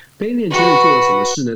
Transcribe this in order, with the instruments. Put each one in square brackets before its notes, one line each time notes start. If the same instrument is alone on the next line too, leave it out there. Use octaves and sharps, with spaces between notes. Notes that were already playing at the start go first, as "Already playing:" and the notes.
[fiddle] F#4 [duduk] B4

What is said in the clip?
Ben and Jerry 做了什么事呢？